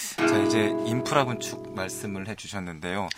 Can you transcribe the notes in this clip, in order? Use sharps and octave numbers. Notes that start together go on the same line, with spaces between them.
G2 B2 G#3 E4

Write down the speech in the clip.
자, 이제 인프라 건축 말씀을 해주셨는데요.